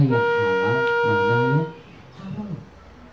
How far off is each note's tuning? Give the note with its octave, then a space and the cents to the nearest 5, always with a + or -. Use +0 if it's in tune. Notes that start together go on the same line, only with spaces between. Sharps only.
A#4 +20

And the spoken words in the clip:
yang halal, mana yang haram.